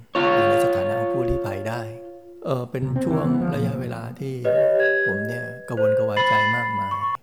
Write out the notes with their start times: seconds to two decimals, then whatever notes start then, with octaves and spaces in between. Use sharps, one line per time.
0.15 F4 C#5
2.82 C3
2.96 C4
3.09 E3
3.22 B3
3.40 F3
3.54 A#2
4.44 G4 B4 C#5 D#5
4.80 G#6
5.77 C5
6.17 B5 A6 C7 F#7
6.91 C#6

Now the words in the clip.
อยู่ในสถานะของผู้ลี้ภัยได้เออเป็นช่วงระยะเวลาที่ผมเนี่ยกระวนกระวายใจมากมาย